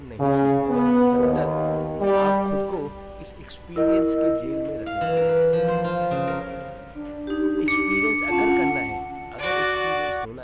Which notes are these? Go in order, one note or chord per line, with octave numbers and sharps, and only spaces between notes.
C#3
B3
D#2
G3
E4 A#4 D#5
F5
E3
A#4
B4
F3
C5
F4
C#3
A#4
D4
D#4 G4
D6 C#7
C#4 F4 F#5 A5
F#4 D5